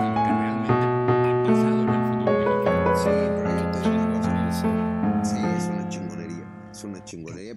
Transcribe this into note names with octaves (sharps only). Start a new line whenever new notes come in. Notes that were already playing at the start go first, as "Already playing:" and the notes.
Already playing: A2 F#5
G#5
A2
B2
B2
A3
B2
G#3 C#5
B4
F2 C#5
B4
G#3 D5
F2
A3
F2
A3
G#2
F3